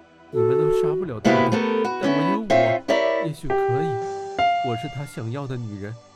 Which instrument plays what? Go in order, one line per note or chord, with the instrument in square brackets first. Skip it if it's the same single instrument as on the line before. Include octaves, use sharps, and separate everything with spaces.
[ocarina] F#4 [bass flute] A4
[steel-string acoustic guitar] C3 A#3 B3 E4 F#4 G4
A3 B3 G4 A4 A#4
F#4
B3 C#4 E4
C4 D#4 F4 C#5 E5 F5
E4 G4 A#4 C#5 D5 E5
[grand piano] G4
F5